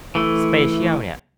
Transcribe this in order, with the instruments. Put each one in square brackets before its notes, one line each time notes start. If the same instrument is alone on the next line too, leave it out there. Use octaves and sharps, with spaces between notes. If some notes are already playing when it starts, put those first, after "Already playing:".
[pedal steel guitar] E3 A3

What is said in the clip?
Special เนี่ย